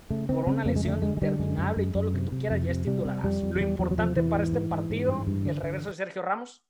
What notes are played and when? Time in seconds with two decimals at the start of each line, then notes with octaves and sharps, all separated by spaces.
0.10 C#3 A3
0.29 C#3 C4
0.47 C#3 C4
0.65 F2 A#3
0.76 G#3
0.85 D3 A3
1.02 D3 G#3
1.17 G#3
1.22 D3 G3
1.39 F#2 G#3
1.58 F#2
1.76 F#2
1.95 F#2
2.14 C3
2.32 C3
2.50 F2
2.69 C3
2.87 C3 G3
3.05 C3
3.24 F2 G3
3.42 F2
3.56 F#3
3.60 E2 G3
3.79 E2 F#3
3.91 F#3
3.98 C3 F3
4.16 E2 E3
4.34 G#2
4.53 G#2
4.71 G#2
4.90 G#2
5.08 G2
5.27 G2
5.45 D3
5.63 D3